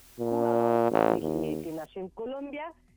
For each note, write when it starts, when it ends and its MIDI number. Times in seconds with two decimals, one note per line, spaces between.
0.19 0.90 46
0.91 1.14 33
1.22 1.60 39